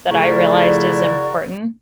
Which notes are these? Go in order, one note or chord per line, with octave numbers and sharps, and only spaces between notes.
C#3 F3 A3 E4 F#4 A#4 D5